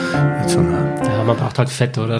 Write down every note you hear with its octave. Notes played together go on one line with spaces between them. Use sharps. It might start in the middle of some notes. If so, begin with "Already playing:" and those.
Already playing: F3 C4 F6
D3
F3
D3
C4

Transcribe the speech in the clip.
jetzt so eine. Ja, man braucht halt Fett, oder?